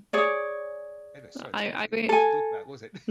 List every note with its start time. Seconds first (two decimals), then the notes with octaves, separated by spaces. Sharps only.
0.13 G#4 C#5 D5
2.09 A4 G#5